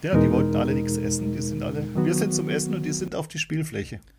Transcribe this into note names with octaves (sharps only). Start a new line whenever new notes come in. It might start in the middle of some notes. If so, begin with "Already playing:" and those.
E2 B2 G#3 D#4 A#4
D#3 F#3 B3 F#4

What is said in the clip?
Ja, die wollten alle nichts essen. Die sind alle, wir sind zum Essen und die sind auf die Spielfläche,